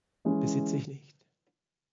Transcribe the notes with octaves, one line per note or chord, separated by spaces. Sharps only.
E3 G#3 C#4